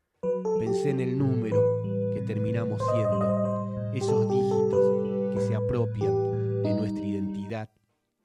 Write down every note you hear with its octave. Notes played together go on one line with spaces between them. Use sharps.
F#3 B4
A4
F#3
G4
F#3
A2
E3 B4
G3
C3
C3
A2 C5
D#5
C5
D#5
G3 C5
D#5
C5
D#5
G3 C5
A2
G4
G3 A4
G4
C3
A4
G3 B4
G3
A2 B4
A2
E3 G4
A2
G3 D#4
G3
G3